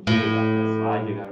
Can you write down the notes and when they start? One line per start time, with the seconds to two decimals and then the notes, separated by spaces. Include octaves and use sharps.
0.07 A2